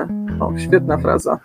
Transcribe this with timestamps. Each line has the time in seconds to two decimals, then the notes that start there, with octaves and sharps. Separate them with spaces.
0.09 G#3
0.29 E2
0.49 E3
0.69 C3
0.90 E2